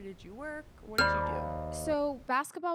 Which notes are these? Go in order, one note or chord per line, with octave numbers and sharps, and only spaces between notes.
D#2 C5 D5 B5 F6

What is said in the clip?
did you work? Or what did you do? So basketball